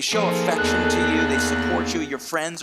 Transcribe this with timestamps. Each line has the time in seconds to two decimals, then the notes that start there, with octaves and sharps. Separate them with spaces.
0.13 F3 A#3 D#4 G#4 A4
0.58 E2 F#6